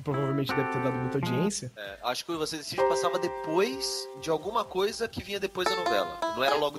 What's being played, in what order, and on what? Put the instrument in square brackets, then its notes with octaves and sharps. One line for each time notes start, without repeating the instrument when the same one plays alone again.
[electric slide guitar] E4
C4 F#4 G4 A4
F3 G#3
[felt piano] G4 C5 A#5 C6
[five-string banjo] A4
F4
E4
G#4